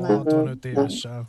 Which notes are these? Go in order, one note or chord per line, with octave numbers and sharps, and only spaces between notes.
G#2
D#3
C#3